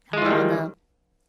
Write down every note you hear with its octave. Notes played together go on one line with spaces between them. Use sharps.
D#3 E3 G3 G#3 F4